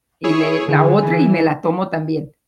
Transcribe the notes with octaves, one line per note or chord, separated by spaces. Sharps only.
E4 G#4 C#5
D3 G#4
E3